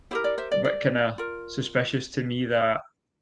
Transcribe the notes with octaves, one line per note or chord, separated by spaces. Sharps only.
E4 G4 A#4 C5
D5
C5 E5
D5
D5
F4 A#4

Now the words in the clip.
a bit kind of suspicious to me that